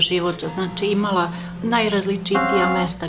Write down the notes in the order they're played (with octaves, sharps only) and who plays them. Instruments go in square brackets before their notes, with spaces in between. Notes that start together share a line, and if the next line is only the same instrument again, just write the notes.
[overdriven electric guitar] F3 A#5
[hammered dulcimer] C4 C#4 F#4 [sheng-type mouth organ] F5